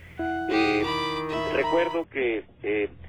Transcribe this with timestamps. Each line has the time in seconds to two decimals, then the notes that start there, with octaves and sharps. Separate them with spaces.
0.19 E4 F#5
0.50 G4 D#6
0.82 D#3 B5 D6
1.29 E5 B5
1.64 A#5 B5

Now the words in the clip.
Eh, recuerdo que eh,